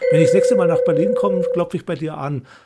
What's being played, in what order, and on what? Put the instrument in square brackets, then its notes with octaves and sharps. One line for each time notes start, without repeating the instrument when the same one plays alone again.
[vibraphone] B4 C5